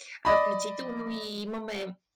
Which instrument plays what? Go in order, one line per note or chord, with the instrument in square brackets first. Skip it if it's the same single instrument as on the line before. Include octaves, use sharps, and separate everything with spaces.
[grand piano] D5 D#5 B5